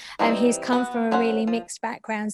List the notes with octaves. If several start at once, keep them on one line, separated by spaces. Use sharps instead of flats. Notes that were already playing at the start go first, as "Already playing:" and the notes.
E3 G3 C4 D4 D#4
B3 F#4 F#5
F#3 C#4 A4 C5 F#5
F3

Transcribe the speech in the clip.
Um, he's come from a really mixed background.